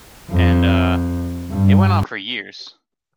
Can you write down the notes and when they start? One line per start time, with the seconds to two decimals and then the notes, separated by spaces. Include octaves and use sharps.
0.30 F2
1.51 G2